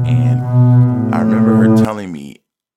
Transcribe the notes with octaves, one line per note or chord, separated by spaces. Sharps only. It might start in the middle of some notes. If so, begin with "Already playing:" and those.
Already playing: B2
B2
A2